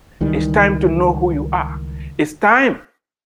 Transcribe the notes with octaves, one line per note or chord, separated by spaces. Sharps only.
C#2 D#3 E3 G3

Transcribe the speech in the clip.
It's time to know who you are. It's time